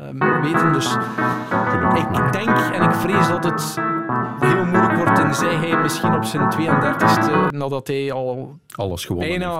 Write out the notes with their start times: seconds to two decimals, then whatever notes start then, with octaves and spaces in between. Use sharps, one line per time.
0.21 D#3 G#3 B3 F#4
0.54 D#3 G#3 B3 E4
0.86 B2 A3
1.18 B2 A3 D#4
1.51 A2 F#3 B3 C#4
1.67 B3
1.84 A2 F#3 B3
2.15 B2 G#3 B3
2.48 B2 G#3 B3 D#4
2.80 A2 E3 G#3 B3
3.12 A2 E3 G#3 B3 E4
3.44 D#3 A3
3.77 D#3 A3 E4
4.09 B2 A3
4.42 B2 A3 F#4
4.74 A2 F#3 A3 E4
4.90 D#4
5.07 A2 F#3 A3 C#4
5.39 D#3 G#3 B3
5.71 D#3 G#3 B3 E4
6.04 A2 F#3 A3
6.37 A2 F#3 A3
6.68 A2 E3 G#3 B3 C#4
6.85 C#4
7.01 A2 E3 G#3 B3 D#4
7.17 E4
7.33 D#3 F#3 B4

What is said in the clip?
ehm, weten. Dus Gelukkig ik maar. denk en ik vrees dat het heel moeilijk wordt tenzij hij misschien op zijn 32e, nadat hij al Alles gewonnen bijna,